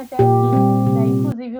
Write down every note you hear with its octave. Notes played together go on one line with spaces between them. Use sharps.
A#2 G4
G3 C4
C3